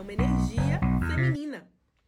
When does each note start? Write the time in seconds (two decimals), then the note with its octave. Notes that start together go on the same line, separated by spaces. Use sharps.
0.18 B1
0.57 F#1
0.82 B1
1.01 E2
1.17 C3